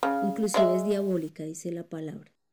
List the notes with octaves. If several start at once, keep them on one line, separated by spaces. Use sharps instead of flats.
C#3
G#3 D5 E5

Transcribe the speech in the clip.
inclusive es diabólica, dice la palabra.